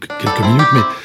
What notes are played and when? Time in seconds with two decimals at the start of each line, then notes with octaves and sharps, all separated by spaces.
0.10 D4
0.26 G3 A4
0.43 C4 E4
0.59 G3 G4
0.75 C4 E4